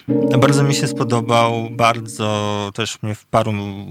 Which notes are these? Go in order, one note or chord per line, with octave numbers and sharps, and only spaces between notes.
C3 A3 C#4 D4 A#4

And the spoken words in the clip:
bardzo mi się spodobał, bardzo też mnie w paru